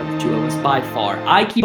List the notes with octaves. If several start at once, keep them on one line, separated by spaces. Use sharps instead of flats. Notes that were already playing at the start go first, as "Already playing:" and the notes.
Already playing: D#2 D#3 A3 C4 D#4 A5
A2 F3 C4 D#4
C#3